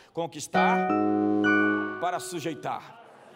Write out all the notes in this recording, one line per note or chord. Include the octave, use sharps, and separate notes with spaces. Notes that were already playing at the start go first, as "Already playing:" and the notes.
F#3 F#4 D#5 D7
G#2 E6
C#6 D6 F#6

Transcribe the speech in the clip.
Conquistar, Conquistar. para sujeitar.